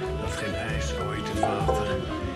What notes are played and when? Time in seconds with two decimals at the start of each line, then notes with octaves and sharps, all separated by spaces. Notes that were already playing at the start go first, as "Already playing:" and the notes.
1.35 E4
1.43 F5
1.51 G4
1.60 G5
1.68 C5